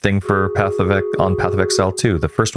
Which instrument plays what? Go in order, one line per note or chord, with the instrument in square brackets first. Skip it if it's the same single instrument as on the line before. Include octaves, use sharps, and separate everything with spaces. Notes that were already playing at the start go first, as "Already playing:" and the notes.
[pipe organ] F#4 G#4